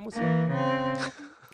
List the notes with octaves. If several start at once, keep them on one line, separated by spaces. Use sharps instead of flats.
E3 A#3
C#3 C4